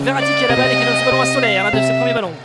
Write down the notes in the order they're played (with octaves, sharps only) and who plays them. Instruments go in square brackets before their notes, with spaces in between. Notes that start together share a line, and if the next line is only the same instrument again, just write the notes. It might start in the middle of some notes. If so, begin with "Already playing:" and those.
Already playing: [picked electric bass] C#3
[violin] D5
[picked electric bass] C3 [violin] D#5
[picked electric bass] B2
C3
C3
[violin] F5
[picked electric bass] C3 [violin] E5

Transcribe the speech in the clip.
Verratti qui a la balle et qui donne ce ballon à Solaire, un de ses premiers ballons.